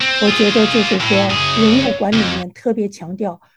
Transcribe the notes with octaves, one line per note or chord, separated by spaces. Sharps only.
C4
F4 G#4
A2
F#2 G#4
C2 F2